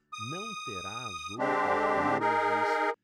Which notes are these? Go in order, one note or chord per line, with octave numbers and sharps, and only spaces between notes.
D#6
D3 G#3 C4 D4 G4
D#4 G#4 A#4